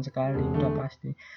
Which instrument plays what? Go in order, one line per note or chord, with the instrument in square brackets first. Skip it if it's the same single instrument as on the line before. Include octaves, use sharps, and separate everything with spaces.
[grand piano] G3
[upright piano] E1 [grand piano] G#3
[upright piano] D3 [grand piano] A3